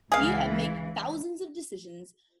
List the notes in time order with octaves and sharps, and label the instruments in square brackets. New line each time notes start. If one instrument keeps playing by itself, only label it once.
[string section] C#2 E3 [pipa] G#4 F5